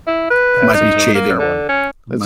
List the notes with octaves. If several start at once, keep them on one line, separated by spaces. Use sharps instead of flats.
E4
B4
D#4
A#3
D3
C#4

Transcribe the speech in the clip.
That's Might be totally cheating. one. It's